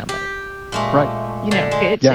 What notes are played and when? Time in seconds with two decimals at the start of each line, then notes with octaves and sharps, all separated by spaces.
0.09 G4
0.72 A#2 G#3 A3
1.51 D3
1.71 G#3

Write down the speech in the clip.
somebody. right. You know, it's Yeah.